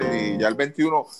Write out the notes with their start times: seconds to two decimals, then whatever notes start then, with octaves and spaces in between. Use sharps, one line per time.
0.01 F2 D#3 G3 A#3 G#4 C5